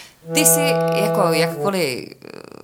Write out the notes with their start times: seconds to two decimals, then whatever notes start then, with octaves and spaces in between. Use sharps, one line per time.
0.25 E3
1.51 D3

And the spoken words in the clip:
ty si jako jakkoliv eh,